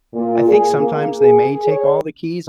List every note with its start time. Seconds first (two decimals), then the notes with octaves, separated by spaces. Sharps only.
0.14 A#2
0.47 G#4
0.80 A#3
1.20 G#4
1.67 C#5